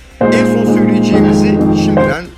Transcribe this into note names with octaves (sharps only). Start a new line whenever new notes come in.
A#2 G#3 D#4 C5
A#2 G#3 D#4
F2 D#3 G#3
F2 D#3 G#3
C5